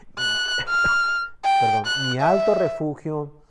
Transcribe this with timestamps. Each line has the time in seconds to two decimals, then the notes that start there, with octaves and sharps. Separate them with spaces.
0.19 F#6
0.68 F6
1.44 G5
1.86 F#6
2.21 E5